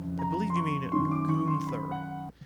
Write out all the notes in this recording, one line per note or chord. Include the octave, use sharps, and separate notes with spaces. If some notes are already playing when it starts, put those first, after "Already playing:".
Already playing: F2 C#3 E3
A#5
C6
C#6
F#2 D#3 C6
D6
C#6
C6
B5
F#5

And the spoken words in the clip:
I believe you mean Gunther.